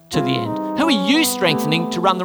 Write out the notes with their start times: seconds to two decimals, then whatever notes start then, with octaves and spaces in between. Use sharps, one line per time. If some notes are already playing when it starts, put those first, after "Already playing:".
Already playing: E3
0.13 G3 C4 E4 F4 G#4 B4
0.46 D#4
0.80 C#4
1.14 B3
1.47 E3 A3 C4 E4 G4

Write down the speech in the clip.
to the end? Who are you strengthening to run the